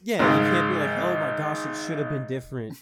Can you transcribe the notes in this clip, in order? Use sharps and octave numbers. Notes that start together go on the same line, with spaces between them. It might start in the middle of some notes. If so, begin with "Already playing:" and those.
G#1 G#2 C#3 G#3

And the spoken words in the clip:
yeah, you can't be like, oh my gosh, it should have been different.